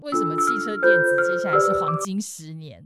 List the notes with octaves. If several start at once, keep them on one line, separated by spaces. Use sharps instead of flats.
D4 F4 A4 E6
E6
F6
F4 A4 C5 G6
F6
G4 B4 D5 E6
D6